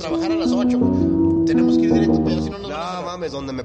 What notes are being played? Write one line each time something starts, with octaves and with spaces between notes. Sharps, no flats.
E4
E4
B3
B3
F#2
E3
E3
E3
B3
E3
D#2
D#2
D#2